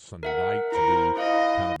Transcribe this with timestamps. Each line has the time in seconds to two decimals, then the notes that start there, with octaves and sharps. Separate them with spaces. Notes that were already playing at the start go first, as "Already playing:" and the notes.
0.23 A#4 E5 F#5
0.72 E4 A#4 C5
1.17 E4 D#5 F5